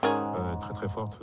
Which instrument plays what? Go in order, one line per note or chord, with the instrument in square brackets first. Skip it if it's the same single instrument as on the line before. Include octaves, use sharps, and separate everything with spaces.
[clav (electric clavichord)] G#2 [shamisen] D#3 C#4 G#4